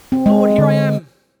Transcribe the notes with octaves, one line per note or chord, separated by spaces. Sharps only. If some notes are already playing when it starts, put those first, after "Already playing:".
C4
G#3
D3